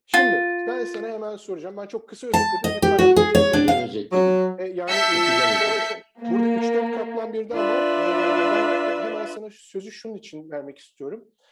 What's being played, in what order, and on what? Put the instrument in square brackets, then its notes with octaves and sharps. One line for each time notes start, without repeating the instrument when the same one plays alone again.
[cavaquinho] F4
[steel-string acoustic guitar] A5
D#5
G4
F#4
G#4
C#5
D4
F5
[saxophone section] F#3
[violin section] E5 A5 E6 G6 B6 C#7
A#3
[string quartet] D4 F4 B4 D5 E5